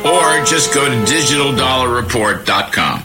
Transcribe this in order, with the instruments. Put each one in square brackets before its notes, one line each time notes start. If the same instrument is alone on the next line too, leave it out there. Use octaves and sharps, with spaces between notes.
[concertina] A4 [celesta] F5 B5 E6